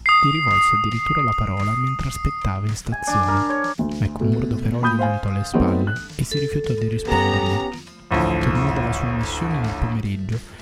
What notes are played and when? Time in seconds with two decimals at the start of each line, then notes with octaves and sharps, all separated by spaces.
0.06 D#6 C7
2.92 G#5
3.07 D4
3.28 A#4
3.49 C#5
3.79 D2
4.20 B2 A3
4.82 A#2 B5 D#6 G6
4.99 C5 F5 G#5
5.53 F#3 A3 B3 C4 D#4 F#4
5.87 F#6
6.31 A4
7.07 B3 C#4 G4 A#5
8.11 A1 D2 F3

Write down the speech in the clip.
gli rivolse addirittura la parola mentre aspettava in stazione. McMurdo però gli voltò le spalle e si rifiutò di rispondergli. Tornò dalla sua missione nel pomeriggio